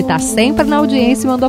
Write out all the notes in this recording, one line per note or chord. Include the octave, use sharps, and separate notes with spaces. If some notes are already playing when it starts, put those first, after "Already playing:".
Already playing: C4
A3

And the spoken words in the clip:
está sempre na audiência e mandou